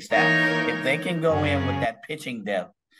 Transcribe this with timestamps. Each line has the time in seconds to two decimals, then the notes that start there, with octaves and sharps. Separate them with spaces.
0.11 E3 A#3 D#4 A#4 C#5
1.28 F#2 C#3 F#3 C#4 G#4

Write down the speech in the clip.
staff. If they can go in with that pitching depth